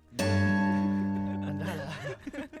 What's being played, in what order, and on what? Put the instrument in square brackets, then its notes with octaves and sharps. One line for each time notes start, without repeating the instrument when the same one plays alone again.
[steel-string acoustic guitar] G2 C#5 A5